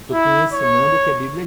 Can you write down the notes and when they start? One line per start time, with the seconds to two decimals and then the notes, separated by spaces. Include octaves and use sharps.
0.12 E4
0.53 C#5